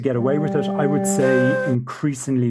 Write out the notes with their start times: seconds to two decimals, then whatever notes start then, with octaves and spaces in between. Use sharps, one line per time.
0.17 G3
1.20 C5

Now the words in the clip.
get away with it, I would say increasingly